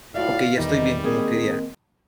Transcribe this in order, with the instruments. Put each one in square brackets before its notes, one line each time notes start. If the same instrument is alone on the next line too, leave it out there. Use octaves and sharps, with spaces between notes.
[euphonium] A2 [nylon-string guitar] F4 F#4 E5 [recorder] D5 [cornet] F5
[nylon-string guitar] E2 D#3 E5 [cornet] G3 [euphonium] D#4 [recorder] D#5
[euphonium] D#3 [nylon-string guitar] G#3 A#3 C4 [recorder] G#4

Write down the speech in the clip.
ok, ya estoy bien como quería,